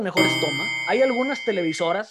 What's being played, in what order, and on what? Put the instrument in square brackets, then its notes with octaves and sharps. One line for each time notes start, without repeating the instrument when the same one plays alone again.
[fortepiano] C3 E3 D#4 [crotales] C7 C#7 G7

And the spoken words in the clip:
mejores tomas. Hay algunas televisoras,